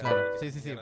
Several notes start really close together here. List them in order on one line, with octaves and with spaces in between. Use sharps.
B5 D5 B4